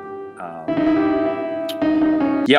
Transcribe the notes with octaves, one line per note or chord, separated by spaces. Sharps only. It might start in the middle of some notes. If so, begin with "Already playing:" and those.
Already playing: G4
E4
D#4
E4
G4
E4
D#4
D#4
C#4